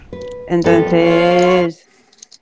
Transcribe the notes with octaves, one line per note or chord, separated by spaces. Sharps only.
B4
F3 G3 B3 A4
F4 C#5 F5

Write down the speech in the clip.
Entonces,